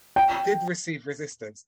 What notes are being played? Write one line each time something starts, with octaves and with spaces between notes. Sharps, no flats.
G5